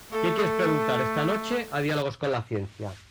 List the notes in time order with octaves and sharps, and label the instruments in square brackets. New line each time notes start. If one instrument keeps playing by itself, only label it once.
[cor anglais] A3 [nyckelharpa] A4